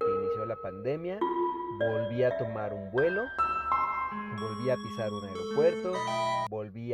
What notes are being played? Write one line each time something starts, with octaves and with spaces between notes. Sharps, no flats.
A#4
F4
D5
E5
G6
E6
C6
G#3
C#6
A4
A3
B1 F4 D#5 B5 D#6
D#5 E5 G5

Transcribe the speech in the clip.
que inició la pandemia, volví a tomar un vuelo, volví a pisar un aeropuerto, volví